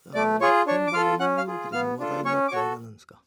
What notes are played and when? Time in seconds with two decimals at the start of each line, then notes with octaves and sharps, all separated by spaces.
0.14 A3 D5 D6
0.41 F4 G#4 C#5 C#6
0.67 D4 C#5 C#6
0.87 D6
0.93 F4 F5 F6
0.97 A4
1.20 C#4 F#5 F#6
1.37 F5 F6
1.47 F4 G#4
1.72 B3 F5 F6
1.99 D4 F4 A4
2.25 C#4 C#5 C#6
2.48 D6
2.52 F#4 A4 C#5 C#6